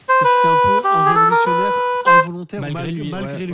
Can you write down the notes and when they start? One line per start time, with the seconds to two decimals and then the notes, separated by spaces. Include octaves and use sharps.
0.09 C5
0.24 B4
0.84 G4
1.05 G#4
1.15 A4
1.31 A#4
1.46 B4
2.06 C5